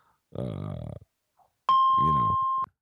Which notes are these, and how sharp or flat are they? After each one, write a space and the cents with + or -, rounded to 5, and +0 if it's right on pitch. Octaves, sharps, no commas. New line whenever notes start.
C6 +20